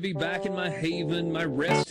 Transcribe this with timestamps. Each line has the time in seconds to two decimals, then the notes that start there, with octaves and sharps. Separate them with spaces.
0.15 G3
0.91 D2
1.68 D2 F#3 A4